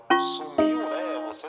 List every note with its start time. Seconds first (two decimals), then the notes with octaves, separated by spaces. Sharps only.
0.10 C#4 F4 C#6
0.58 D#4